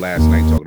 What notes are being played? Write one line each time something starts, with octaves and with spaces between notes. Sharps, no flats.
D#2